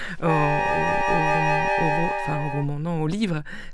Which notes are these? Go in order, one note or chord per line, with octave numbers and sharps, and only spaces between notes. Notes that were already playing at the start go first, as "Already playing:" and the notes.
G4 D5 G#5 A#5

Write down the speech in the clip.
au, enfin, au roman, non, au livre